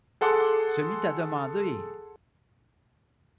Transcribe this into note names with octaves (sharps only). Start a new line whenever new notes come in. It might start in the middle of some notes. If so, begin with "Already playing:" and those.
G#4 A4 F#5 C6 D6